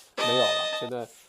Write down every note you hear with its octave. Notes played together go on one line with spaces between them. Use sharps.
D#5 A5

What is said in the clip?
没有了。现在